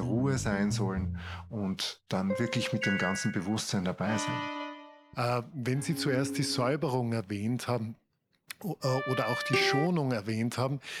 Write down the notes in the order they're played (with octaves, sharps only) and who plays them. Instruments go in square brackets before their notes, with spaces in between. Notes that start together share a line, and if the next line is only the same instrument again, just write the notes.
[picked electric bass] B2
G2
G1
G#3
A#2
F2
[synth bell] C5
F#6 G#6 B6 C#7 F7
[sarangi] D4 [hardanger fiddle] D#5 B5
[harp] G#2 C4 C#4
[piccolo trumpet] D5
[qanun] G4